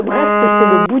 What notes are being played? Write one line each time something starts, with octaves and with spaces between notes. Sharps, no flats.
G#3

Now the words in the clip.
Brest, c'est le bout